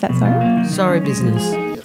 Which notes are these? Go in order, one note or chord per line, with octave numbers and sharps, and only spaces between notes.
B2 F3
F4
F#3 A#3
D#3
D#3
C#4
G#3
F3
G#4
D#4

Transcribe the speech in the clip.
that? Sorry. sorry business. Yeah,